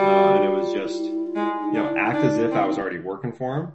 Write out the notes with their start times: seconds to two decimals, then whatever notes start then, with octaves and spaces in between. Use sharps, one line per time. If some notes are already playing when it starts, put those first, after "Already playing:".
Already playing: G3 F#4
0.58 F4
0.84 E4
0.91 F4
0.98 E4
1.10 E4
1.27 F4
1.35 G#3 E4
1.61 D#4
1.74 D4
1.87 E4
2.05 E4
2.12 D4 D#4
2.39 E4
2.51 C4
2.64 D#4